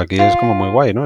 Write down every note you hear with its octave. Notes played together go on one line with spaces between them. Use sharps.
F4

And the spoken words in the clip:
Aquí es como muy guay, ¿no?